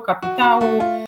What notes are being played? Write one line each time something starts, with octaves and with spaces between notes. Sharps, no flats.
D#3 F#4
F#4
A3 F#4
F4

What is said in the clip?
kapitału,